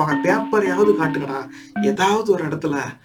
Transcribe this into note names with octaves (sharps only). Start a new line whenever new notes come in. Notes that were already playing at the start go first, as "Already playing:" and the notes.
C#4
C#4
C#4
D#4
C#4
G#3